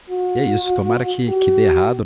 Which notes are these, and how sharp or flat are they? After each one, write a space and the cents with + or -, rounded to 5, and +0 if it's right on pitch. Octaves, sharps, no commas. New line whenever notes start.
F#4 -40
F#4 +40